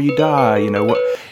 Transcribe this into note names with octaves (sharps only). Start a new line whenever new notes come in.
B4
C#5
B4
A4
B4
C#5
B4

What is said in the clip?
you die? You know what?"